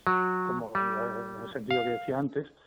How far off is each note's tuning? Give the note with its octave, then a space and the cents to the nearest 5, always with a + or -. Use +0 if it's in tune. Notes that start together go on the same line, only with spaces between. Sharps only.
F#3 -15
G3 -20
F5 +10